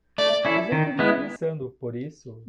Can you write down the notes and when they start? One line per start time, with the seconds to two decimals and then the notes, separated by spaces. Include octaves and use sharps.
0.18 A3 D5
0.45 C#4 E4 A4
0.72 D#3
0.99 G#3 B3 E4